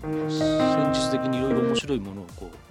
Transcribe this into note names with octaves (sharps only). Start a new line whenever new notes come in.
D#3
D#3
D#4
C4
A#3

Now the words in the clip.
戦術的にいろいろ面白いものをこ